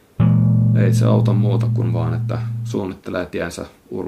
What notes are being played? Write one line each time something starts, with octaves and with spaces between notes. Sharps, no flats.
A#2 E3 G#3